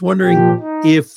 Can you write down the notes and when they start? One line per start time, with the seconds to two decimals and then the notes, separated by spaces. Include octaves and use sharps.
0.23 A#2 F3 G4
0.59 D#4